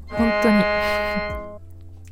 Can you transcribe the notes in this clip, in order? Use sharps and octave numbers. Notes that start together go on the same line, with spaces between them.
G#3 C6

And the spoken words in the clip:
本当に。